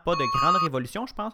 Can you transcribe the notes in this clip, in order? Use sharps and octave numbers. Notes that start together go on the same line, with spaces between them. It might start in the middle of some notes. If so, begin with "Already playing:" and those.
C#6
D#6
D#6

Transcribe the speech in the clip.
Pas de grande révolution, je pense.